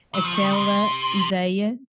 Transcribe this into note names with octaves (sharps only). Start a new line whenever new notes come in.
F#3
F3
D#3
C#3
C3